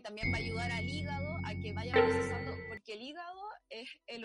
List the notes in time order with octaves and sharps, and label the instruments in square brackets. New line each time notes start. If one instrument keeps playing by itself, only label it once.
[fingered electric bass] F#1 F2 [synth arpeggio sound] C7 [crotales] C#7
[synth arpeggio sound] C4 A4 A#4 [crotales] B6